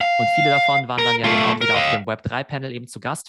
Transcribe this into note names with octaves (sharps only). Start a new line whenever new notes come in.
F5
A#4
A3 F4
A#4
D#5 F5